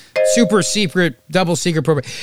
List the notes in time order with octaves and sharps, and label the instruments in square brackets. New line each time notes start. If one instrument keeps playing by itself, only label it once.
[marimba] C5 D#5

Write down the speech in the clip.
super secret, double secret program.